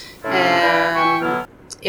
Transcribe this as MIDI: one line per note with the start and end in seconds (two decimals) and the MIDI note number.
0.24 0.57 45
0.24 0.57 48
0.24 0.57 61
0.24 0.57 62
0.24 0.57 64
0.24 0.57 65
0.61 0.86 62
0.61 0.86 64
0.61 0.86 71
0.61 0.86 77
0.61 0.86 79
0.95 1.16 47
0.95 1.16 76
0.95 1.16 79
0.95 1.16 80
0.95 1.16 85
1.22 1.39 47
1.22 1.39 50
1.22 1.39 54
1.22 1.39 59
1.22 1.39 64
1.22 1.39 89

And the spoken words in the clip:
Eh, I